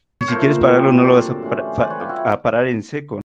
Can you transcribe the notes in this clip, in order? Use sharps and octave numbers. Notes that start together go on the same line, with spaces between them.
C#5
A#2 F3 A3 A#4 C5
A#2 G3 C4
G2 D3 F#3 C5 D5
A2 E3 G#3 C#4
E3 G3 C4 C5 D5
B4 C#5
F4 G4
E4 F#4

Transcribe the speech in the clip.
Y si quieres pararlo, no lo vas a, parar en seco.